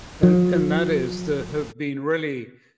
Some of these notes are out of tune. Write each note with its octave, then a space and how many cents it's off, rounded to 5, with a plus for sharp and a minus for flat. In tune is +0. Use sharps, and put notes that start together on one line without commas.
F3 +45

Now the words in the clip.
And, and that is, there have been really